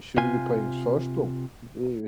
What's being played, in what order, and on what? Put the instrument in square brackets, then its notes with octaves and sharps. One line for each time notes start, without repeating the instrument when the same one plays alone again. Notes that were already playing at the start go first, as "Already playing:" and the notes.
[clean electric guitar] C3 F4 G#5